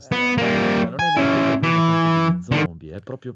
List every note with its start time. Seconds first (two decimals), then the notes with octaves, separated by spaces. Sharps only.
0.12 B3
0.38 G3 A#3
0.99 G#5
1.17 C#4 E4
1.63 E3
2.52 D3 D#3